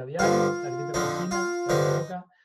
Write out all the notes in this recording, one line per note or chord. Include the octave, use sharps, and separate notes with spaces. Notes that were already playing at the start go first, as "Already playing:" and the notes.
G2 D3 F3 F4
F2 D3 F3 D#4
F4
G2 D3 F3 D#4